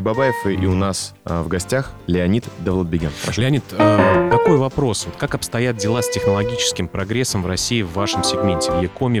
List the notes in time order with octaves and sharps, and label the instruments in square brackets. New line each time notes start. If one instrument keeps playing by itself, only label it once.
[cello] A#4
F#2
[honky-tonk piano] D#4
F#2
F3
A#4
A4
[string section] B4
[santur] E4
C4
G4
E5
C5
D6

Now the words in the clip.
Бабаев, и у нас э, в гостях Леонид Давлатбеген. Прошу. Леонид, э, такой вопрос. Вот как обстоят дела с технологическим прогрессом в России в вашем сегменте, в Якоме,